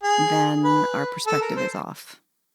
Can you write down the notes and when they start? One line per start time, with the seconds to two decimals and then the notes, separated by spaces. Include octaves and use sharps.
0.04 G#4
0.65 B4
1.27 A4
1.42 A#4
1.57 C5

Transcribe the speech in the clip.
then our perspective is off